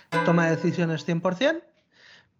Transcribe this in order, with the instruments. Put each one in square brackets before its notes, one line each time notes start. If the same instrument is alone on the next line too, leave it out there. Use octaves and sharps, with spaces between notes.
[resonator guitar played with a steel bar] E3 D4 B4 C5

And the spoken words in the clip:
toma decisiones 100%,